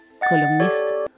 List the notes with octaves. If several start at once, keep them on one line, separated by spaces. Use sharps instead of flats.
D#5 F#5 A6
G4 A4 C#5 D5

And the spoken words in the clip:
Kolumnist